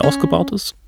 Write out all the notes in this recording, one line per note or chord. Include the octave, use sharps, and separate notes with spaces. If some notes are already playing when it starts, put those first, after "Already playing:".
C#4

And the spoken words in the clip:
ausgebaut ist.